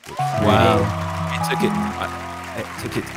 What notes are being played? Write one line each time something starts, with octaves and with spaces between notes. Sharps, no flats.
C#3 F#5
E5
F#2
D#5
F#2
B4
E3
F#2
E3
E3 G#5
G#3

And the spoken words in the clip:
wow! it took it, I, it took it.